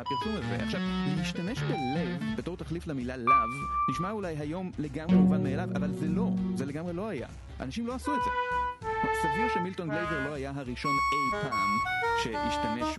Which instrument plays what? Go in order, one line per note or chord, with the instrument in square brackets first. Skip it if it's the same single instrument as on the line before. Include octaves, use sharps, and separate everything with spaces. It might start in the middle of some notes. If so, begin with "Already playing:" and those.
[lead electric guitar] B5
G#4
A#2
A3
F#3
F3
B4
D2
G5
F3
A3
[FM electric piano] D6
[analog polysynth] A#2 F#3
[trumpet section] B4
A4
G#3
[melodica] C#6
G#3
C#6
F#5
A#4
D4
D#4